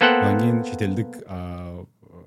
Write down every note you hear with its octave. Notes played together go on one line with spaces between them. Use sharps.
A#3 B3 A4 C5 F#5 G5